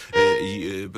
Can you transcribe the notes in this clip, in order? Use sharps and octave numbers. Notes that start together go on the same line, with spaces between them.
A#4